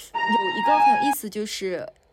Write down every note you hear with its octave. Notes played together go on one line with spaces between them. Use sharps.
A#5
G#5